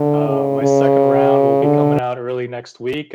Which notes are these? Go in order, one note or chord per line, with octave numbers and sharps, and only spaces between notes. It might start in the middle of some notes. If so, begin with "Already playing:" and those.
Already playing: D3
C#3
C#3
D3